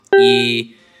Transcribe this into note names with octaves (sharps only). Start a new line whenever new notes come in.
G4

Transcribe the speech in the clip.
E